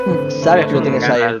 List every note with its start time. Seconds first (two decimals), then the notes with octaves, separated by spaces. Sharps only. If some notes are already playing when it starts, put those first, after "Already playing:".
Already playing: C4 B4
0.11 D3
0.42 A3
0.74 D3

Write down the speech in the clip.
Sabes ya que lo tienes ahí.